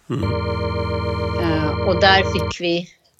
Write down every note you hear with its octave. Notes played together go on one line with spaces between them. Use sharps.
E2 G#2 A#4 D5 C6